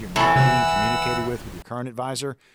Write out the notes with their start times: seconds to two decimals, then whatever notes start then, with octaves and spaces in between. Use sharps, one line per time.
0.16 E3 E4 A4 C#5 A5 B5
0.36 C3 F#5 E6